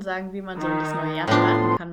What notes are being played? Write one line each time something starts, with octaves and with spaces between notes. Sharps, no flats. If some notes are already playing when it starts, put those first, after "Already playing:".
D#3 D#4
A2 F3 B3 D4 C6